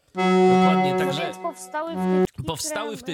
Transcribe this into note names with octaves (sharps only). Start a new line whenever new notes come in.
F#3
F#3